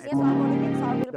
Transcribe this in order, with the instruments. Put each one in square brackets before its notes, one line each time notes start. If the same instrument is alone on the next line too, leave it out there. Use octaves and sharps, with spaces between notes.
[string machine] G#2 F3 A#3 D#4 G4 [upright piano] C#3